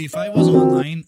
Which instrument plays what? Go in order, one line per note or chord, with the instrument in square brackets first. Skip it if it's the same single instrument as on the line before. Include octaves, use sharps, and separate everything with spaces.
[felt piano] D#5
E3 C4 D4 F#4
C4 F4 F#4 A#4